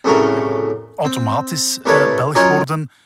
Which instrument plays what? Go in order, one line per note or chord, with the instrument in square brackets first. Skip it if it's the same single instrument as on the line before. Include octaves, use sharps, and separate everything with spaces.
[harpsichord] C2 A2 C#3 A3 F#4 A#4
C4
C2 A3 A#4 B4 C#5 A5
F#3 C#4 D#4 F4 A#4 C#5